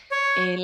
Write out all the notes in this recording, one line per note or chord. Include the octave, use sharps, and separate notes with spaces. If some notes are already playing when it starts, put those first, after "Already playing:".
C#5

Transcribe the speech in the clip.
En